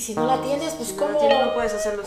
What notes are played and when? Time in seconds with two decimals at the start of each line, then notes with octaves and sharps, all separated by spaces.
0.17 D#3
1.31 D#5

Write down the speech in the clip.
si no la tienes, pues si ¿cómo? No, tienes, no puedes hacer los